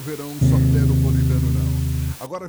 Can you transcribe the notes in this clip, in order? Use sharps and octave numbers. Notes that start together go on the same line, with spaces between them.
D#2 C3